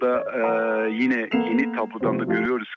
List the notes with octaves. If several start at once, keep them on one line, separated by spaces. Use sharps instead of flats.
C#5
B4 F#5 A#5 D#6
A#3 B3 A4 C7 E7 F7
C3 F3 G3 B3 C4
F3 A3 F4 G4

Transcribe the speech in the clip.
da e, yine yeni tablodan da görüyoruz